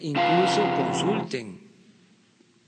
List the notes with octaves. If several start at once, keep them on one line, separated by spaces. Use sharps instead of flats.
F2 C#3 F4 B4 F5 A5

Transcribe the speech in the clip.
incluso consulten